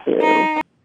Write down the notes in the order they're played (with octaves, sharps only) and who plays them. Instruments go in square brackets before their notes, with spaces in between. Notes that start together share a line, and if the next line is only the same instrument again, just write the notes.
[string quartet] D#4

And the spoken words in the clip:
through.